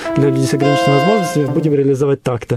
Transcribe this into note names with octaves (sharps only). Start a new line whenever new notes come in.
E4
C5 F5
D3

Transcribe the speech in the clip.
для людей с ограниченными возможностями, будем реализовать так-то.